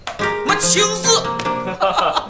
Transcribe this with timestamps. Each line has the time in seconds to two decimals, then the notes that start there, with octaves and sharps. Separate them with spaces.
0.19 G#3 G4 A#4
0.49 F4 G#4
0.63 F3
0.77 C4
1.04 C3 C4
1.24 A#3
1.45 C3 A#3 D4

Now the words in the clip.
妈青字。